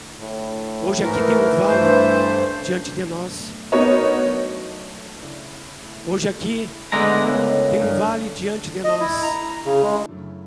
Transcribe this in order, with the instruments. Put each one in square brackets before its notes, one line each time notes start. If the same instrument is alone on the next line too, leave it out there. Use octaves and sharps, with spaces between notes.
[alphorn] A2
[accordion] G#2 A3 A#4 [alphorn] E3
[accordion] G2 A3 C5
[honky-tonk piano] B3 D#4 F#4 A#4 C#5 D#5
[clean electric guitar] D3 G#3 A#5 [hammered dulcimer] A3 B3 D#4
[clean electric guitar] C#2 [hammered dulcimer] C#3 A4 A#4
[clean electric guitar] G2
[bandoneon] D#5
E4
A#5
C#3
G#3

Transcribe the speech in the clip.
Hoje aqui tem um vale diante de nós. Hoje aqui tem um vale diante de nós.